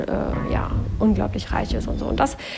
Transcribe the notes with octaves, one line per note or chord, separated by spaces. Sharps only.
D3
D3
B2
A2
G2
E2
G2
E3
A3
D4
E4